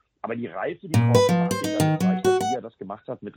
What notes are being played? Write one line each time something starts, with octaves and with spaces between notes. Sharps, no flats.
A#2
B4
F3
C5
D#4
D#3
F#3
F#4
F#5